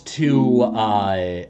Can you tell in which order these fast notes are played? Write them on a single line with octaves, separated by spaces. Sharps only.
D#4 B3 E4 A3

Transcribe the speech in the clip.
to uh,